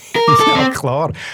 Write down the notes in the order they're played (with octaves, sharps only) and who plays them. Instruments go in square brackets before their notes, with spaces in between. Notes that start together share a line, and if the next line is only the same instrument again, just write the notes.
[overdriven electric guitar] A#4
[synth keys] D6
[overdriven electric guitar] A4
C4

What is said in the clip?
ja, klar.